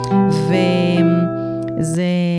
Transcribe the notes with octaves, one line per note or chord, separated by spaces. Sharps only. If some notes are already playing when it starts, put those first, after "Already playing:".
Already playing: B2 G4 B4
G3
E4
E4